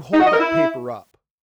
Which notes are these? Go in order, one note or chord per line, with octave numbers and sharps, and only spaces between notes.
D#4
F#4
D#5
A#4
E4